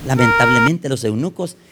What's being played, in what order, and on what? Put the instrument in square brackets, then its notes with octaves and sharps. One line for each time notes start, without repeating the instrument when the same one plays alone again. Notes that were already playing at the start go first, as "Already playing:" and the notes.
[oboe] A#4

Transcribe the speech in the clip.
Lamentablemente los eunucos